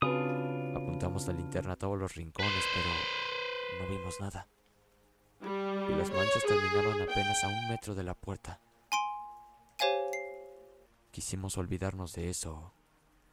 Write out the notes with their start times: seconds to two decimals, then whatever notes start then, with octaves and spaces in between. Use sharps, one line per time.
0.02 C#3 C4 D4 F4 F#4 B4 B5 D#6
2.39 B4 C5
5.42 G3
6.13 C#5
6.47 G#4
7.09 G5
8.92 G#5 C6 D7
9.79 G4 C5 C#5 F5 G#5 D#7
10.13 C7